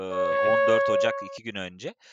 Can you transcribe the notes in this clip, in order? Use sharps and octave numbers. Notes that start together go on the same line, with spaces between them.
C#5